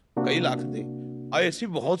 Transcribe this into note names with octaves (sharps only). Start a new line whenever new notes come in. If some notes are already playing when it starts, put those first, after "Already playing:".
C3 A#3 D4 F#4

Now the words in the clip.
कई लाख थे। ऐसी बहुत